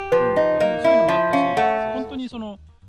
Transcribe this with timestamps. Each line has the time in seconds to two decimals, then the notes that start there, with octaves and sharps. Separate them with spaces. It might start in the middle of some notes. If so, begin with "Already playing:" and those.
Already playing: G4
0.12 F3 B4
0.36 D#4 D#5
0.60 A#3 D#5
0.84 E4 E5
1.08 F3 E5
1.33 C#4 F5
1.57 A3 F#5